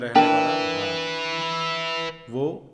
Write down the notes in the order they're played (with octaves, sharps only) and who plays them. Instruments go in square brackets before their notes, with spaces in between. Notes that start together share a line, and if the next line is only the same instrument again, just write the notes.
[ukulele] D4 A#4 G5 [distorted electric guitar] B4 E5